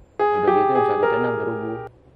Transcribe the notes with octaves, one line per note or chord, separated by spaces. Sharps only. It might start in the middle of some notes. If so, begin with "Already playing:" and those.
G#4
G4
G#4
A#4